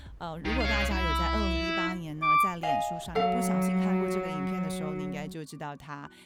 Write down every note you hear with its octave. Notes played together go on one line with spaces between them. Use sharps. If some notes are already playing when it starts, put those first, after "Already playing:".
C2 D#3
C#5 F5
E4
D6
D#5 F5 G#5
F#3 A4 F5